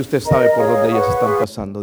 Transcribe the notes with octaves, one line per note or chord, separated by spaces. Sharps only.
A#4 D#5 A#5
G#4 C#5 F5
B4 F#5 C#6
F4 G#4 B4 F5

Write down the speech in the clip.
usted sabe por dónde ellas están pasando,